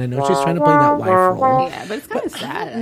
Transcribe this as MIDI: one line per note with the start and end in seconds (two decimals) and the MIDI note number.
0.15 0.52 49
0.58 0.95 62
1.06 1.30 54
1.40 1.61 60